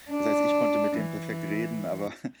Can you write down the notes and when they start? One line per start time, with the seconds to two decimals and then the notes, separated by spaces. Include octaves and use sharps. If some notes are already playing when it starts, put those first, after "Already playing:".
0.11 D4
0.98 E3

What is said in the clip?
Das heißt, ich konnte mit dem perfekt reden, aber